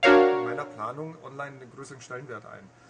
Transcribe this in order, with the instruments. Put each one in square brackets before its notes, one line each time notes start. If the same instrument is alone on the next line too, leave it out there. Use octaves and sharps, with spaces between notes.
[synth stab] D4 F#4 A#4 C#5 F5